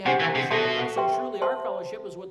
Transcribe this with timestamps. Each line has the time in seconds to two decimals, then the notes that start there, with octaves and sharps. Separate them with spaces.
0.05 C3 D4 G4 C5 F#5 C6
0.20 E3
0.35 C3
0.51 B2 A4 E5 A5 C6
0.96 G4 B4 E5 G5 C6
1.42 C5 E5 A5 C6